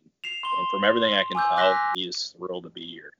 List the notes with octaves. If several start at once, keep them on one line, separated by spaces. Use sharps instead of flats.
C7 E7 F7
C6 G7
G#5 D6 E6 G6
D6 E6 F#6 A#6 B6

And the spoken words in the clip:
And, and from everything I can tell, he is thrilled to be here.